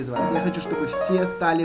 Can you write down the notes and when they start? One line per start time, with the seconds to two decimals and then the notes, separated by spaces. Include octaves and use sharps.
0.16 F#2 D#3 A#3 C#4 A#5
0.35 G#5
0.65 G#4
0.73 A#4
0.93 C#5
1.01 D#5
1.09 C#5
1.18 A#4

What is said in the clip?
из вас, я хочу, чтобы все стали